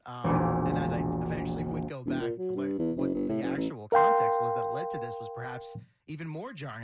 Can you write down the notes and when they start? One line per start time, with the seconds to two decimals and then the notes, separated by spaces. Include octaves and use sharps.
0.24 E1 A#1
2.05 E1
2.21 A#2
2.38 F#3
2.56 G2
2.78 E2
2.97 F#1
3.15 G1
3.29 A2
3.43 F#1
3.57 A1
3.92 A#4 F5 G5 C6